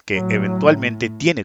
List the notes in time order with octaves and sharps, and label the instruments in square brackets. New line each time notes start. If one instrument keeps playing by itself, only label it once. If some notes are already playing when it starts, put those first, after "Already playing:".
[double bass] A2 [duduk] F#3